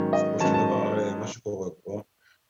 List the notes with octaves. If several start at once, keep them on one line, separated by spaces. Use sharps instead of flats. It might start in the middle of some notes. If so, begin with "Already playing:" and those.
Already playing: G#2 D#3 F#3 C#4
D#5
G#2 D#3 F#3 C#4 A5
A5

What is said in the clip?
בסופו של דבר, אה, מה שקורה פה,